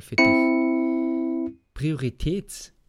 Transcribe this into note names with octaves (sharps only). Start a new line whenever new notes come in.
C4 E4 C#7